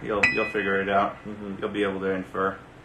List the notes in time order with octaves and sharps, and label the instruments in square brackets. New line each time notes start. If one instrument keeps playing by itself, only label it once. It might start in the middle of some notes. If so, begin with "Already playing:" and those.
[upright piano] B6 D#7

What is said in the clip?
You'll you'll figure it out. Mhm. You'll be able to infer.